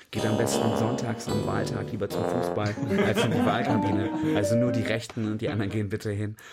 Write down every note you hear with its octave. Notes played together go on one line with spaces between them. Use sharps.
C#2 G3 D#4
A#2 G3 A3
G1 D2 B4
F2 D#3
C#4
G3
B2
B3
F5
D4
E4
D#4
D#3
D5
C4
D#5